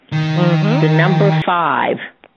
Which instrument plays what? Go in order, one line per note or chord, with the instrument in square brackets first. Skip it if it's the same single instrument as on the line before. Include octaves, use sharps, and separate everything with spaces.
[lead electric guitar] D#3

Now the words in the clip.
Mm-hmm. The number five.